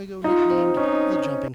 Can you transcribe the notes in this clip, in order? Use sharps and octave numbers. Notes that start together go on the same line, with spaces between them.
D#4 F4
C4
C#4 D#4